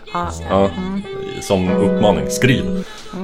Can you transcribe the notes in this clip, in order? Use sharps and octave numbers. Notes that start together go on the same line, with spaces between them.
E2
G4
F#3 G#3 B4 D#5